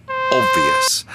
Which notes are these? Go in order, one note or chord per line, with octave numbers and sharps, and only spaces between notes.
C5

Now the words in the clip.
obvious.